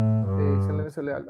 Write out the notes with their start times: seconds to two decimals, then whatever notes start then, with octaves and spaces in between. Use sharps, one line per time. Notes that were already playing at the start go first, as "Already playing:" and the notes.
Already playing: A2
0.26 G2